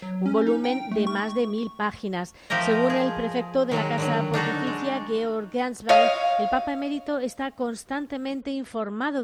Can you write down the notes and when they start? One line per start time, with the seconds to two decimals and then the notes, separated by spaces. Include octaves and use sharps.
0.02 F#3
0.26 C#4
0.46 D#4
0.64 G5
0.91 A3
1.07 C#6
2.50 F3 A3 G4 A#4 D#5
2.90 G#4
3.71 D#3 F#3 G#3 F#4
3.98 D3 D#3 F#3
4.34 D4 D#4 F#4 A4
4.67 G#3
5.89 C#5 D#5 F5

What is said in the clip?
un volumen de más de mil páginas. Según el prefecto de la Casa Pontificia, Georg Ganswein, el Papa emérito está constantemente informado